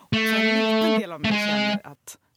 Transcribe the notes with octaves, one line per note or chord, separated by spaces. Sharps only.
A3
A3
G#3